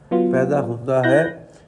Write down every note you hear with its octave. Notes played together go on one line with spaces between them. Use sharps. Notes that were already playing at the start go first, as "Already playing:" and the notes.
F#3 B3 F4
E4 F#6 G6 A#6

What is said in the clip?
ਪੈਦਾ ਹੁੰਦਾ ਹੈ